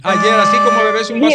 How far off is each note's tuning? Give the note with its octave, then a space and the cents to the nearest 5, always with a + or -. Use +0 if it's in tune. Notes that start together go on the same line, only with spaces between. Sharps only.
G#3 +0 D5 +0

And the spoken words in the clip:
Ayer, así como beberse un Nieve.